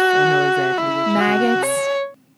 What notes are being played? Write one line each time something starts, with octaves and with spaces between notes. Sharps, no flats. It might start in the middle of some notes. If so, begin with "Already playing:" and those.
Already playing: F#4
E4
F#4
C#5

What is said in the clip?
I know exactly what you're maggots